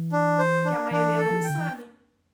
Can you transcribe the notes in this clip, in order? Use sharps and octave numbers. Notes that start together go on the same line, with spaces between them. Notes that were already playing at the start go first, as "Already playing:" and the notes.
Already playing: E3
D4
C5
D4
E3 D4
A4
F3
E3 G5
D3
E3